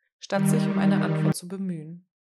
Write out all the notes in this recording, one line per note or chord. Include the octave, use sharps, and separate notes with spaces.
D#3 G3